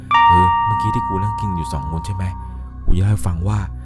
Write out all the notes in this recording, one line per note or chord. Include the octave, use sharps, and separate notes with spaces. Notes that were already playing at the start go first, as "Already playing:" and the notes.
A#5 D6